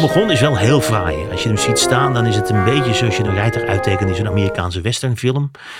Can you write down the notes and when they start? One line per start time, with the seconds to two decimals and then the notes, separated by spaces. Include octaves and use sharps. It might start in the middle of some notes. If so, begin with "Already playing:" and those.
Already playing: C3 D#5
0.09 D#4
0.33 D#2
0.58 D#3
0.82 D#2 D#5
1.06 D#2 C5
1.31 C#2 A#4
1.56 C#2 G#4
1.80 C3 F4
1.96 F#4
2.05 C#2
2.13 F#4
2.29 F#2
2.53 A#3
2.79 F3
3.04 F#2
3.27 C2 G#4
3.52 A#2
3.76 C4
4.01 A#2
4.25 G#3 A#4